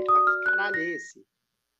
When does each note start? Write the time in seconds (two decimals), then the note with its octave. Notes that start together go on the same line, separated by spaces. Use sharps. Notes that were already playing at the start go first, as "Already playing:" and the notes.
Already playing: F#4 D5
0.09 D#6
0.27 F6
0.46 F#6
0.74 A#6